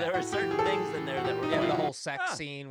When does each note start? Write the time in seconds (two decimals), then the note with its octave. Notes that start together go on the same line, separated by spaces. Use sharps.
0.14 A2 F#4
0.33 G4
0.42 E3
0.51 G#4
0.59 A4
0.65 A2 G#4
0.97 E3
1.17 F#4
1.25 A#2 G4
1.43 D#4
1.52 F#3 E4
1.61 F4
1.71 F#4